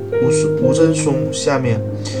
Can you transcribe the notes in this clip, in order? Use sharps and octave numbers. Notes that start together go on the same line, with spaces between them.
D#3
D#3